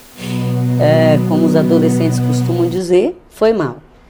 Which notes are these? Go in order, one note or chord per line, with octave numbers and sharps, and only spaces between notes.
B2 F#3 B3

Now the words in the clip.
É, como os adolescentes costumam dizer, foi mal.